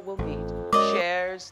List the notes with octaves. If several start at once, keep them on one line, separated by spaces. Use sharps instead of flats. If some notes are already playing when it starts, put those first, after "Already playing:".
A1 F2
F#2 G#3 D5 D#5 D6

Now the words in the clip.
will meet shares